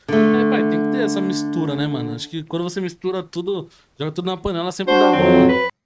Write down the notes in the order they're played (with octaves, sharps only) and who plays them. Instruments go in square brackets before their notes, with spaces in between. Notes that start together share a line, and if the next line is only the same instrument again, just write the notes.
[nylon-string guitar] D3 A3
[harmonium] D4 F#4 [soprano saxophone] C5
[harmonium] F2 F#3 [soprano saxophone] C4
[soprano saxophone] B4